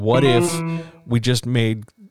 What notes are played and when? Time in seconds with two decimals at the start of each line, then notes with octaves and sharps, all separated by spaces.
0.14 E3
0.25 F4
0.37 F3
0.48 E3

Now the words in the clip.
What if we just made